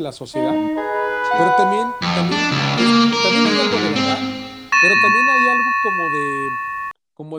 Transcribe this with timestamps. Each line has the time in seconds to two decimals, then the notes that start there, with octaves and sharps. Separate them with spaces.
0.34 D#4
0.77 G#4 B4
1.31 F#5
2.02 F2
2.32 D4
2.51 C#2
2.78 A#3
3.13 A#4
3.30 A#3
3.45 G#3
3.71 G#2
3.96 C4
4.72 C#6 A6 A#6 E7